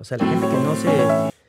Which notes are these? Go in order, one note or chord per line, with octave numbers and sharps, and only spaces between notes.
A2 F#3 A3 C4
C#5
C5
A2 E3 A3 C#4 C#5
C#5
E5